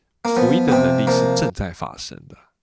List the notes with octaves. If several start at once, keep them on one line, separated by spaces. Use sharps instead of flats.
A#3
F3 B3
B3
C3 C4
F3 A#3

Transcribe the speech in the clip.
福音的能力是正在发生的，